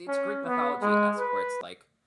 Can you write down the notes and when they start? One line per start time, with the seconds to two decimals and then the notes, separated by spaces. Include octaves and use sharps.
0.08 C#4
0.45 B3
0.82 G#3
1.19 B4